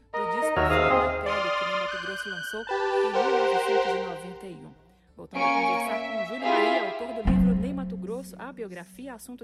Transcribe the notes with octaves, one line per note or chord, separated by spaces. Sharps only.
A#4 D#5
D#4
D#2 F#3 E5 F6
G#2 F5 D#6
C4 G#4 D#5
D5 C6 D#6 F6
F#6 G6
G4 B4 A5
G4 A#4 C5 F#5
A#3 C#4 G#5 C#6 D7
E5
E4 F4 G4 G#4 E5 F5
F#3 C4